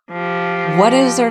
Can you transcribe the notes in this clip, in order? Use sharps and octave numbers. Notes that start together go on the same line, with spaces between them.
F3 G4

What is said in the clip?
what is there